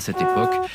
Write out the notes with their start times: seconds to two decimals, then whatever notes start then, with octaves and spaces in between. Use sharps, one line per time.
0.15 F#4